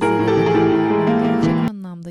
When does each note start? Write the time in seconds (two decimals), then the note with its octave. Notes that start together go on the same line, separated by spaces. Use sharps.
0.01 A2 G#4 A#4
0.19 A2
0.27 G4 A4
0.37 E3
0.46 G#4
0.54 A2 G4 A4
0.72 A2
0.90 G#3
1.07 A#3
1.25 A#3
1.43 E3